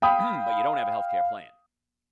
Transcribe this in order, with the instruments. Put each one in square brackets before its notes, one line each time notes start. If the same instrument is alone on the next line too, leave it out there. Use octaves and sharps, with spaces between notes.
[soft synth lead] F5 [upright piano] G5 B5 D#6